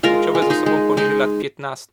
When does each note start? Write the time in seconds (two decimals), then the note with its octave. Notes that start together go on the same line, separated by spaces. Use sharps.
0.03 G#3 F4 A#4
0.35 G#3
0.42 F4
0.50 D#4 G#4
0.66 G#3
0.97 G#3 D#4 G#4